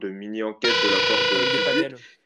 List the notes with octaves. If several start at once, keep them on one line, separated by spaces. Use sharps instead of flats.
A#4 B4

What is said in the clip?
de mini-enquêtes de la part de avec des panels.